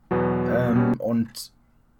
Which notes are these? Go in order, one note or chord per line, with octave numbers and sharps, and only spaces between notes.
E2 B2 F#3 B3 F#4
B2 G3 C#4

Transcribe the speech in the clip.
Ähm, und